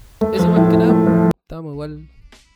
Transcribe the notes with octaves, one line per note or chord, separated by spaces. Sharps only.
A3
F3
A2
A2
A3
F3